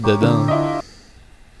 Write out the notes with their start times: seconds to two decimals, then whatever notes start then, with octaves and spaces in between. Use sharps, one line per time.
0.04 G4 A#4 C#5
0.22 D3
0.48 D4 E4 F4 D5 D#5